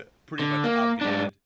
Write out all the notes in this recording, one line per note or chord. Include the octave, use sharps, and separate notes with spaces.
D3
A#3
G#2 D4